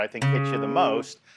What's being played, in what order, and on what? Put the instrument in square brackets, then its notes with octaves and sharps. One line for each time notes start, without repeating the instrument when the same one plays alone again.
[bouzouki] C#3